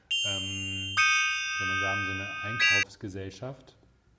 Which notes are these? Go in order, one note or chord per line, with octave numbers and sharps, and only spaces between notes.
F7 G7
D#6 G6 C#7 D#7 E7
G#6 B6 D7 E7 F7